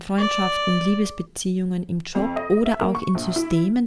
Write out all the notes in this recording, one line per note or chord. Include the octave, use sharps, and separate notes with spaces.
D5
F2
D#5
E5
A#3
C#6
A#1
E4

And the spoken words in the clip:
Freundschaften, Liebesbeziehungen, im Job oder auch in Systemen